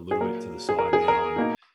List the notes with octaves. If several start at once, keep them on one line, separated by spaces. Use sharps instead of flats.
G#4
A#2 F#3 A#3 A#4
G#4
A#4
G#4
A#4
B2 A#3 D#4